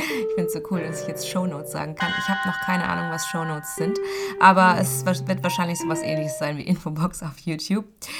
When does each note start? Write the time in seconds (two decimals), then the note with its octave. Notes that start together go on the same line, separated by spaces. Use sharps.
0.10 A4
0.73 G2 C3 D#3 F#4 A#4 D5
2.00 G5 C6 F#6 G#6 A#6
3.78 G4
4.59 A3
4.74 C3
5.44 A#5
5.80 E4
5.94 D#5